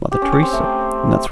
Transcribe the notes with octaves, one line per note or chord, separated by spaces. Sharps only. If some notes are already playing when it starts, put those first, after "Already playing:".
G4
C#4
C#5
C4
A3